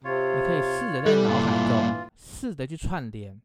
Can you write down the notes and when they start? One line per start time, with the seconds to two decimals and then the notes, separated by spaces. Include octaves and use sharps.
0.04 C3 F4 C#5
1.06 E3 G3 A4
1.27 G2 A#2 F4